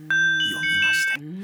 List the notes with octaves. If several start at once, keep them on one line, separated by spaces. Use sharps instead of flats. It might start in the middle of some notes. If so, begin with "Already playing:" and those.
G6
F#7
C#7
E7